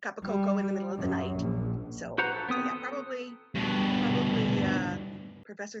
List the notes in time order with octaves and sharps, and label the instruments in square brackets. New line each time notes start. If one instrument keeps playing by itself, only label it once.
[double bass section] G3
F#2
A#1
[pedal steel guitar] F#4 B4 C5 F#5 A#5
A4
B3 C4 D#6
A4
[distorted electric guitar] G2 B2